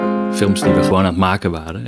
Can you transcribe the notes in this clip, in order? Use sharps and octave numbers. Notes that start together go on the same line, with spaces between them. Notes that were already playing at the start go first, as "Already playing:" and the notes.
Already playing: G#3 C4 F4
D3 G3 C4